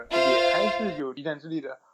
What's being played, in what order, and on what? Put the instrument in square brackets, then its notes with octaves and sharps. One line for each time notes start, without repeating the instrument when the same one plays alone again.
[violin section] F4 C5 F5 [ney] E5